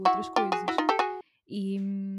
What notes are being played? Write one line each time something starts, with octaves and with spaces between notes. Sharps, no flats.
E4 F#4
F4 G4
F#4 G#4
E4 F#4
D#4 F4
G4 A4
F#4 G#4